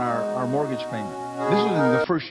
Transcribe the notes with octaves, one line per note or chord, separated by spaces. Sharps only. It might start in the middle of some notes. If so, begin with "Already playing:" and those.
Already playing: D#4 F#4
G#3
D#4
B2
C#4
B2
B3 G#4
D#4
A#4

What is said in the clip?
our, our mortgage payment. And this was in the first